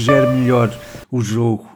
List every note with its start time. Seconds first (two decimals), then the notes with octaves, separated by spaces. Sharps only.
0.09 D5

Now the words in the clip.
gera melhor o jogo.